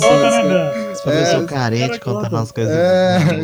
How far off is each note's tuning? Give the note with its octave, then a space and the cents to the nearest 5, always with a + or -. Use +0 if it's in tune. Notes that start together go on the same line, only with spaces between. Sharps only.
C#5 +25 E5 +0 C6 +45